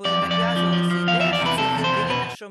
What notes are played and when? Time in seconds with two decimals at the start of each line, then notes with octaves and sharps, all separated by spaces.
0.05 F2 D5
0.22 F2
0.31 D5
0.39 F2
0.56 F3
0.73 F3
0.91 F3
1.07 E2 F5
1.20 E5
1.24 E2
1.33 D5
1.41 C3 B4
1.58 C3 A4
1.76 E2
1.84 C5
1.93 E2
2.09 B2 B4